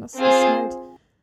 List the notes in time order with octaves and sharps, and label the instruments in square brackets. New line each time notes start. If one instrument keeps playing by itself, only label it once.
[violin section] C4 F4 G#4 C5